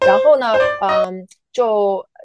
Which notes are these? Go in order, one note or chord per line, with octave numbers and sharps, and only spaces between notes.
C5
C5
D5
D#5